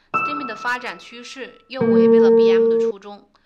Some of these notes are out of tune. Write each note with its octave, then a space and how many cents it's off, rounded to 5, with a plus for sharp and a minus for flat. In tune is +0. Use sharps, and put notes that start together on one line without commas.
E6 +5
A#3 -35